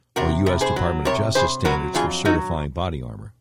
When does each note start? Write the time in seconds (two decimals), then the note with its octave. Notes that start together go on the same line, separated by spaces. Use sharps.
0.16 C3 F#4 A#4
0.46 C3
0.61 G#4 C5
0.76 F#3
1.05 C3 A#4 C#5
1.35 C3 G#4 C5
1.65 F#3 F#4 A#4
1.95 F2 F4 G#4
2.25 F#3 D#4 F#4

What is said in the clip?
or U.S. Department of Justice standards for certifying body armor.